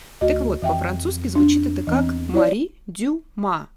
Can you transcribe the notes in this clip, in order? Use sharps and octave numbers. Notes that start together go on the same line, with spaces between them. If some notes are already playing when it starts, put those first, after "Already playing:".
D2 F#4 D#5
F2 E3 E5 G5
D4
E2 E3 C4
E4 C#5 D5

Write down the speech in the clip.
Так вот, по-французски звучит это как «Мари Дюма».